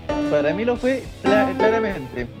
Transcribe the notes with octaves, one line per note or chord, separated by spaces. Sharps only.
D4
C4
A4